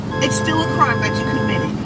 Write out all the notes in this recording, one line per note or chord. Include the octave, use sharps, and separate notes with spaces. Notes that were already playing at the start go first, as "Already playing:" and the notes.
G#2 C3 A4 C5 G#6